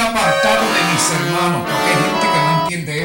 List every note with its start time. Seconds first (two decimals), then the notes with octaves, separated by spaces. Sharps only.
0.21 C#5 D#5 F#5 G5
0.57 C3 D#3 F3 F#3 B3 D#4
1.09 F3
1.65 D#3 F#3 A3 D4
2.12 C#3 F#3 D#4 E5 B5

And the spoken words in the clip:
apartado de mis hermanos, porque hay gente que no entiende